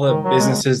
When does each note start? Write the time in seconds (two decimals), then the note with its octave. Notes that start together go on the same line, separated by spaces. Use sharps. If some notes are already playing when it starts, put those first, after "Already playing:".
0.09 D#3
0.24 F#3
0.39 G#3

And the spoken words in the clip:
the businesses